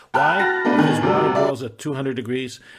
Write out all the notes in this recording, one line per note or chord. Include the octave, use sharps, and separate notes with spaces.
G5 A5 B5 F6 F#6
F#4 A6 A#6
A3 B3 D4 B4
D#3 G#5
D2 C3 G3
D5 E5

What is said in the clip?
Why? Because water boils at 200 degrees,